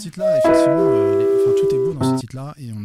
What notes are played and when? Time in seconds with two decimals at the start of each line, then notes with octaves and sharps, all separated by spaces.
0.20 D#5
0.44 E4 B4
0.77 G4
2.01 C3